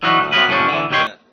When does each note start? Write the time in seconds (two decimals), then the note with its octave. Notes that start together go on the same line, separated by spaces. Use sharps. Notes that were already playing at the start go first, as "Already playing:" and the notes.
0.03 D3 E3 F#3 D#4 F#4 B4
0.20 D2
0.32 F#3 A#3 B3 A#4 B4
0.48 F#2 A2 C#3 F3 C#4 D4
0.68 D3 E3
0.90 D#2 A#2 D#3 G4 C#5 C6